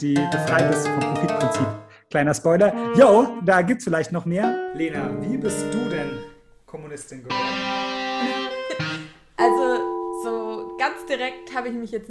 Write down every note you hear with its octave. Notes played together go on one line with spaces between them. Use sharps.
F3
D#3
C3
D3
G4
G#4
A#3
D#5
A3
E4
G#2
A#3
F#4
D3 G3 G#3
G#3 D4 A#4
C4 G4 B5
C5
D#3
F4 A4 G5 B5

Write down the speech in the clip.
die befreit ist vom Profitprinzip? Kleiner Spoiler. Yo, da gibt es vielleicht noch mehr. Lena, wie bist du denn Kommunistin geworden? Also so ganz direkt habe ich mich jetzt